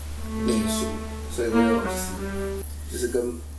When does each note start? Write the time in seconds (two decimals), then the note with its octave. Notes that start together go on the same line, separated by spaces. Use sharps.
0.19 A3
1.52 A#3
1.85 F#3
2.19 G3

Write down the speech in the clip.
念书，所以我有就是就是跟